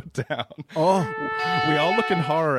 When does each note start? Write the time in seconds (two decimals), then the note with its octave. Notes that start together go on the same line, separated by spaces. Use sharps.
0.90 A4
1.39 F#4 F#5